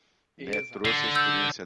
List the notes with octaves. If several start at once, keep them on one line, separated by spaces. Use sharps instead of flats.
D7
D3 C7
E6 G6